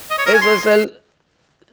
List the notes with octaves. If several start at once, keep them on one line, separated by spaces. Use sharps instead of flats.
D#5
C#5
A#4
G#5
C6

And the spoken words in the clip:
eso es el